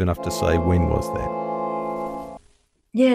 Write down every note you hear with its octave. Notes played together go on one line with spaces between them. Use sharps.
E3 A3 C#4 F4 C5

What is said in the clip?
enough to say, when was that? Yeah,